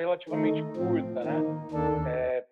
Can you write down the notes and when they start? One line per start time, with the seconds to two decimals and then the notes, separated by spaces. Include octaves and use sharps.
0.29 D#3 A3 D#4
0.76 A2 F3 C4
1.24 D#3 A#3 D#4
1.71 D#2 D#3 A#3 D4 A4